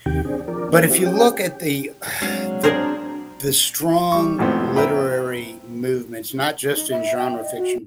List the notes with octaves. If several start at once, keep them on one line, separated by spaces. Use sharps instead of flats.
D#2 C3 D#3 G4 G5
C4 D4 G#4
F3 A#4 D5
A#3 C#4
C4 E4 F#4 G4
C#4 G4 G#4 G5
F#3 G#3 C4 D4 F5
C4 D4 G#4 A#4 C5 D5
G3 C#6
G#1 F2 A2 B3 C4
B4 C5 E5 G5 A#5 B5
D#4
E5
G5
D#5
F#4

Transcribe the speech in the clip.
but if you look at the the the strong literary movements, not just in genre fiction